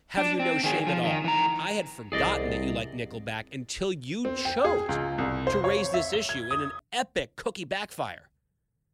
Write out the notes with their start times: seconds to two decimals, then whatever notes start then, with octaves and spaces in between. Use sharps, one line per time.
0.17 D4
0.40 C4
0.64 D#3 G#4
0.87 F3
1.05 D#3
1.24 E3 A#5
2.12 C2 G#4 D5 D#5
4.25 C4
4.45 G5
4.64 G#4
4.89 C#2
5.18 C2
5.47 C5
5.64 C#5
5.94 E5
6.13 G7
6.29 G#6
6.51 D#6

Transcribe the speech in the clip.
Have you no shame at all? I had forgotten that you like Nickelback until you chose to raise this issue in an epic cookie backfire.